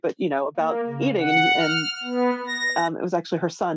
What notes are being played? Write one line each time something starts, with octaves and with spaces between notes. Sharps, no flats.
A#3
C#3
F#5
F6
B3
A#6